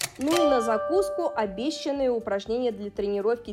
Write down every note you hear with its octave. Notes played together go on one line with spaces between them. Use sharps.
D5 G5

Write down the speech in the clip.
Ну и на закуску обещанные упражнения для тренировки